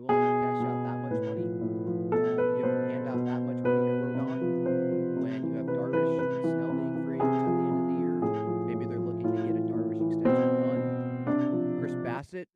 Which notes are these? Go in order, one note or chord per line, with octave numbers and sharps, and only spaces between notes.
B2 G#4
B2
A2 B4
F3
A2
F3
B2 A4
B4
B2 C5
B2
B2 B4
C3
F3
C3 C5
F3
C3
E3
C3 B4
E3 B4
C3 B4
E3
C3
E3
C3 G#4
F3
C3
F3
A2 G#4
F3
A2
F3
A2 F4
E3
A2
E3
B2 C4
B2
C3 D4
F3
C3